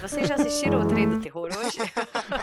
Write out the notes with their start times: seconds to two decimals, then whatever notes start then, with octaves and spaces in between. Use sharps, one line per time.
0.12 D4
0.39 D4
0.65 F#2 E3 G#3
0.91 A3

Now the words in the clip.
Vocês já assistiram o trem do terror hoje?